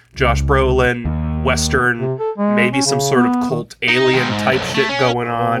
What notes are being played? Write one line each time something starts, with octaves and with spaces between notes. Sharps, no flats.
C#2
D#2
C3
A4
G#3
C#4
C#3
B3
D#3
D#4
D#3 G#3
G#2
B1 F2
A3
C#4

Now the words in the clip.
Josh Brolin, Western, maybe some sort of cult alien type shit going on.